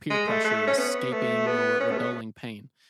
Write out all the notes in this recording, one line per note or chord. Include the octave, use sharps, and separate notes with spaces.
G#3
A3
A3
C#4
B3
A3
B3
C#4
A3
B3